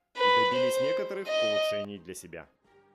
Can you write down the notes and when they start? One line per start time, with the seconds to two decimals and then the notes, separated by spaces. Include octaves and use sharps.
0.18 B4
0.55 C5
1.27 D#5